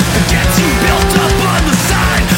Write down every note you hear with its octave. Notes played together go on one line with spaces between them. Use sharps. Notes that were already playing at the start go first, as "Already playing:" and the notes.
E3
E3
F#3
G3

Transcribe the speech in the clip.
The you built up on the side.